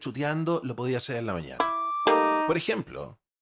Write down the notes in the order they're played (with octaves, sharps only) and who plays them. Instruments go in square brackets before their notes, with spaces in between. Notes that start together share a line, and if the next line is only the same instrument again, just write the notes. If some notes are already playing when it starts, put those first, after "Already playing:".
[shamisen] E4 [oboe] D6
[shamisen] G3 A3 A#3 [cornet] D#4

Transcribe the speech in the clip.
chuteando, lo podía hacer en la mañana. Por ejemplo,